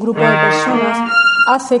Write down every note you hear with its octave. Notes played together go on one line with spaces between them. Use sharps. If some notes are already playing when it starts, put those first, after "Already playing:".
D#3
A#3
F6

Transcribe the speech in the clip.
grupo de personas hace